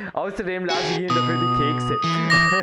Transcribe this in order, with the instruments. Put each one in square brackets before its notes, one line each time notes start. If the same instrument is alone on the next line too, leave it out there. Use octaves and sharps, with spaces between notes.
[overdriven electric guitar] F#4 G#4
[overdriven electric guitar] B2 [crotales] D#6
[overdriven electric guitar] E3
[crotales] D6 A#6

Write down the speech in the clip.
Außerdem lasse ich ihnen dafür die Kekse.